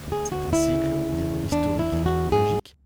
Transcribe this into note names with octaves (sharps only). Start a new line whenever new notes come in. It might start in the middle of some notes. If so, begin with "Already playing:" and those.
Already playing: D2
G#4
D2 F#4
E4
C#3
E2
E2 D4
E4
E2
F#4
G#2 G#4